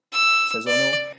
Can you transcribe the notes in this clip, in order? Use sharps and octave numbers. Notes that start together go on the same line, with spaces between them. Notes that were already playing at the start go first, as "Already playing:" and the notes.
E6
D5